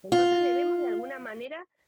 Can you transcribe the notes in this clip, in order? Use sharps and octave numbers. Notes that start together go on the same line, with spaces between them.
F4